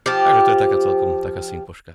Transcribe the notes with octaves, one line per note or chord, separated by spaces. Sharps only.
F3 G4